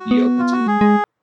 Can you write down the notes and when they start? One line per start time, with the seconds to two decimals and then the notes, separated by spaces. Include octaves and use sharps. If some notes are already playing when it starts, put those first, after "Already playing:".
Already playing: F#4
0.11 B3
0.39 F4
0.52 F#4
0.61 A#3
0.67 G#3 G#4
0.81 G#3